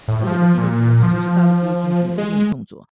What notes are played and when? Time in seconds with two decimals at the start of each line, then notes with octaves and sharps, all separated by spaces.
0.08 A2
0.27 F3
0.58 A#2
1.03 F3
2.18 G#3